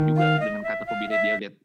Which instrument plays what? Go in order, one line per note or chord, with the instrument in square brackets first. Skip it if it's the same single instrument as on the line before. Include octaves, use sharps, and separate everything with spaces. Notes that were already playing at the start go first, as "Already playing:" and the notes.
Already playing: [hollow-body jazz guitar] D#3
[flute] F5
D#5
E5
F5
E5